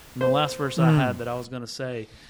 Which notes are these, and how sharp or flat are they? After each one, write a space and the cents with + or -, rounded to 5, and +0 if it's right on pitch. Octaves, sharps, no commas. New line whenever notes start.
C5 -20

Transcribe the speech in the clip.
And the last verse I hmm. had that I was going to say